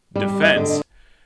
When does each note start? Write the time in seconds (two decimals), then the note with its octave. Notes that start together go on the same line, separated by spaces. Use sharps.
0.16 G3
0.42 D#5
0.56 D3